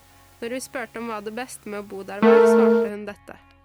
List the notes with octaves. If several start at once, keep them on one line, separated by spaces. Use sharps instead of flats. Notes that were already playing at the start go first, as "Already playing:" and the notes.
A3 A#4